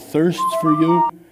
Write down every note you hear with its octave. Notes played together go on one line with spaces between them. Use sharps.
C6
E5
D6
A#5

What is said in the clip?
thirsts for you.